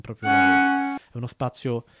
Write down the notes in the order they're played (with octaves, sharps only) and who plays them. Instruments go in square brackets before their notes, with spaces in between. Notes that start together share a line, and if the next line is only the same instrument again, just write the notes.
[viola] C#4 F#5